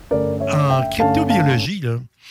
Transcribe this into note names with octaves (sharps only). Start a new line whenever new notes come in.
G2 D3 A3 C#4 A#4 D5
C#5 E5
E5 G5
G2 D3 A3 C#4 F5 A5
F5 A5